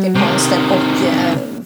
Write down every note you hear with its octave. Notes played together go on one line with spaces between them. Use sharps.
C3 D#3